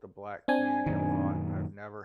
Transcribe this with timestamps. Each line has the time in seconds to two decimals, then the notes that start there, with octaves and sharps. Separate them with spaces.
0.48 C4 D4 G#5
0.86 F#2 A#2 D#3